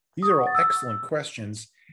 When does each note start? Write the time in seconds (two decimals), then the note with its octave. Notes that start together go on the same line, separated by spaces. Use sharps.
0.23 D#6
0.31 C#6
0.39 F#5
0.47 A6
0.55 E6